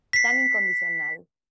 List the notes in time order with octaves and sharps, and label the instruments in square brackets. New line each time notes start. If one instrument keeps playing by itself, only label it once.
[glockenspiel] B6 C7